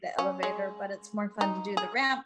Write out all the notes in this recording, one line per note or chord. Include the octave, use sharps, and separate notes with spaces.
C#4
G#3
D#4
G#4